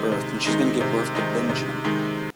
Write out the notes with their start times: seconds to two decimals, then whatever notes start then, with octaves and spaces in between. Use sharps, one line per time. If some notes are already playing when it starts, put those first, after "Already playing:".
Already playing: C3 D#3 G#3 D#4
0.12 C3
0.46 D#3 G#3 D#4
0.81 C3
1.15 D#3 G#3 D#4
1.49 C3
1.84 D#3 G#3 D#4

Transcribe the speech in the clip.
birth. And she's going to give birth to Benjamin.